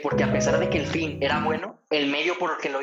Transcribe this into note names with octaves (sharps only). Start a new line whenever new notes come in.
C#2 B2 G#3 B4
D#5
B4
C#5
F#2 D#3 F#3
G#2 E3 B3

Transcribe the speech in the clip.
Porque a pesar de que el fin era bueno, el medio por el que lo